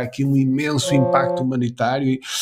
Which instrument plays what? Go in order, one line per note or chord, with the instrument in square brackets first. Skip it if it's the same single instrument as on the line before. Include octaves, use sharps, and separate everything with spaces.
[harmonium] F3 [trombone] C#5